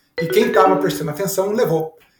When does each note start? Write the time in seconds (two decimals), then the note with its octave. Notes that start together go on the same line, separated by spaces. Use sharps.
0.18 B4
0.30 F#4
0.42 G#4
0.54 A4
0.66 D4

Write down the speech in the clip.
E quem estava prestando atenção levou.